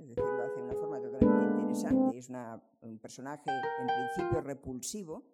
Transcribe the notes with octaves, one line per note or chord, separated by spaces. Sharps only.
G#4 B4
G#4
G#3 A#3 B3 D4 A4 B4
C4
G5
A#4
G5
F4